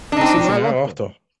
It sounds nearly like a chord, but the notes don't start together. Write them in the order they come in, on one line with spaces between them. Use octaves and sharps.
D4 D#4 C4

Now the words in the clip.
19 19 de agosto.